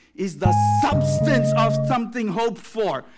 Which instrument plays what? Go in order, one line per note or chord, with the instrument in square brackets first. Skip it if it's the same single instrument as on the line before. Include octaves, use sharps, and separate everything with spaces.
[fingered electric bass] G#2 [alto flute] G#5
[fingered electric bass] G2 C#3 [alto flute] D#5
[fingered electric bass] C#3 A3